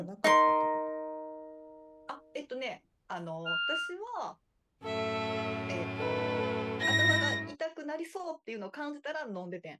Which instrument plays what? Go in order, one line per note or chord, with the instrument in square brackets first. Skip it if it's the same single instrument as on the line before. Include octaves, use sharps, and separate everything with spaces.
[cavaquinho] D#4 A#4 C6
[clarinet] F6
[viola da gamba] F#2 A2 A3 [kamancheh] A4 E5
[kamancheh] A4 B4
[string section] G#2 A#6 [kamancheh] E4